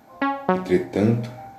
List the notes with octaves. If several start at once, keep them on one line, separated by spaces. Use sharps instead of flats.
C#4
F#3